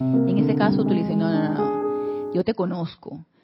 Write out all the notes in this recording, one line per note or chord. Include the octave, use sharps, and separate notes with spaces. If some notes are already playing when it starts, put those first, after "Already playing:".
Already playing: C3
A#3
D3
G3
G#3
G#3
D4
G#4
G#4
G#4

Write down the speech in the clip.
Y en ese caso tú le dices, no, no, no, yo te conozco,